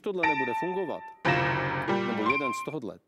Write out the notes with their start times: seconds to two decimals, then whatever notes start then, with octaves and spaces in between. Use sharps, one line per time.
0.23 A5 A#6 D7
1.25 F#1 D2 C3 F4 A#6 E7
1.88 A#2 G3
2.26 C6 D7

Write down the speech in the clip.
tohle nebude fungovat, nebo jeden z tohohle,